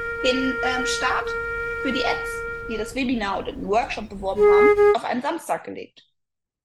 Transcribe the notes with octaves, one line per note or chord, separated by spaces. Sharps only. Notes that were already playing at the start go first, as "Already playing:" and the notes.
Already playing: A#4
A#4
G#4
G#4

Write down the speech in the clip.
den ähm, Start für die Ads, die das Webinar oder den Workshop beworben haben, auf einen Samstag gelegt.